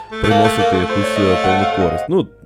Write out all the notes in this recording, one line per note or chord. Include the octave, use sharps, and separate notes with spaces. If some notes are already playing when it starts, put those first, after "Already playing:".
Already playing: A5
A3
A3
A#3 A5
A3
A#3
A3
C5
C#5
D#5
F5
F#5
F5
D#5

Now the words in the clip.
приносити якусь е, певну користь. Ну,